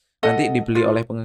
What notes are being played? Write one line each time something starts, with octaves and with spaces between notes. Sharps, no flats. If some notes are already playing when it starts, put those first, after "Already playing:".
A4 D#5 F#5
F4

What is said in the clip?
nanti dibeli oleh